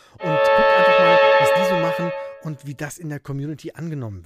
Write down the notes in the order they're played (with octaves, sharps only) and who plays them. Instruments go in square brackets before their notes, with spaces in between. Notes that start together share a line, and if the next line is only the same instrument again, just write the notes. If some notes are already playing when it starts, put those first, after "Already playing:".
[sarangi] A4 [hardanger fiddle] C#5 D#5